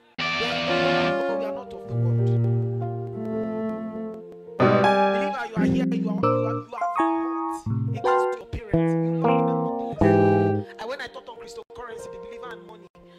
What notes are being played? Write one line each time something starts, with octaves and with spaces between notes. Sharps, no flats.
E2 D5
C#4 F4
A#2
A3
G#2 B2 G3
G#5
F3 G3 C4
A#2 D4 A#4 C5 D6 E6
F5 C6
E4 G#5 A#5 C#6 D#6
A2 C3
F#4 B4 G5 A5 C6 F6
E3
A#3 C4
G#2 E3 G4